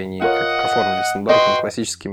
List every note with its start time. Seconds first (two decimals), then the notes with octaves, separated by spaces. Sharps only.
0.22 F4 A#4 C#5 D#5 F#5
1.29 F#4 B4 D#5 G5 C6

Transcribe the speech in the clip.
они как оформили стандартным классическим